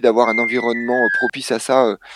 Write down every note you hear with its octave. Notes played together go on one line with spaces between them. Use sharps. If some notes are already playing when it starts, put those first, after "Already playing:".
C7
B6
A6
G#6
G6